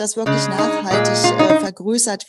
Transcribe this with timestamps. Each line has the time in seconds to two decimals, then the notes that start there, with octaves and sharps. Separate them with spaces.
0.26 C#3 G#3
0.58 D#4
0.91 A#2 G#3
1.24 F4
1.39 D#4
1.50 D#4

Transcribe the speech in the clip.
das wirklich nachhaltig äh, vergrößert